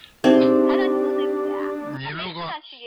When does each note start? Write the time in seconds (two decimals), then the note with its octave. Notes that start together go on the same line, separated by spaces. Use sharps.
0.24 C4 D4 D#4 G4 G#4 E5